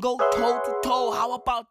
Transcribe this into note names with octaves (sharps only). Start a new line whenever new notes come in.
G#4 B4 C#5 E5 F#5 C6